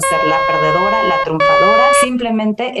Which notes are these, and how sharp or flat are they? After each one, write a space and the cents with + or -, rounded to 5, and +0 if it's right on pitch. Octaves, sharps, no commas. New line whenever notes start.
C#5 -45
C#5 +45